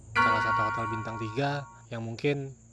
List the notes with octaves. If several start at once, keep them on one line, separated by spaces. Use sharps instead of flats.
A#5 C#6 F6 F#6 B6 D7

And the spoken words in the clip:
Salah satu hotel bintang 3 yang mungkin